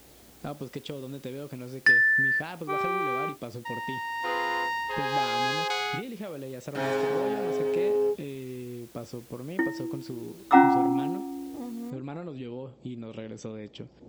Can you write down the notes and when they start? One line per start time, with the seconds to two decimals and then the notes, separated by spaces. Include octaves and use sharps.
1.86 A6
2.69 G4
3.65 A#5
4.24 C4 F4 G#4 B4
4.90 G#4 C5 G#5
5.70 G#4 F#5
6.75 G#2 C3
9.59 E4
10.51 C#4 F4 F#5 A#5 D6 E6